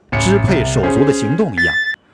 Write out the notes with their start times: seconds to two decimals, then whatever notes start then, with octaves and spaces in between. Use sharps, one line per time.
0.12 A1 C#7
0.48 C2
0.83 C#4 G#4 C5
1.58 A6 B6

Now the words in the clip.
支配手足的行动一样，